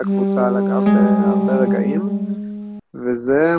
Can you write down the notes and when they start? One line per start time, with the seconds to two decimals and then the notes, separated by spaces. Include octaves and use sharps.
0.01 G3
0.86 G#3